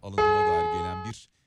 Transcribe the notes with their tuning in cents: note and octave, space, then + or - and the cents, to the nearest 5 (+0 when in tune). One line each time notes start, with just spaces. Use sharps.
G#4 +35